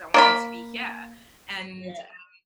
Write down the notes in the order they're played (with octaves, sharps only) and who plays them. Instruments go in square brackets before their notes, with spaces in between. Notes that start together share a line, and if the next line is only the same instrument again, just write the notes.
[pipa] A#3 D5 B5